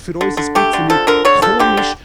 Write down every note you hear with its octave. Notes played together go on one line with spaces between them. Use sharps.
D3
D3
A3 G4
D3
F3 A4
D3 A#4
D3 C#5
F3 A4
D3 G4
D3